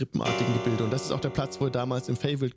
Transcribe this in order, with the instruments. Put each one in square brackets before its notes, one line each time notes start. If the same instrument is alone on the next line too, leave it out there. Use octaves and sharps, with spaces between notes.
[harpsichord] F#2 F#3 F4 G4 D5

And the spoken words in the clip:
rippenartigen Gebilde. Und das ist auch der Platz, wo ihr damals im Feywild